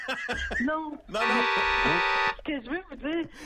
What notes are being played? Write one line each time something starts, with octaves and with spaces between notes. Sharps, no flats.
G4 A#4 B4 C#5 A5 D#6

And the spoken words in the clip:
Non. Non, non. mais ce que je veux vous dire,